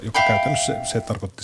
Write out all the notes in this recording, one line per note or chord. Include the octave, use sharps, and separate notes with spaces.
E5 F5 G5 B5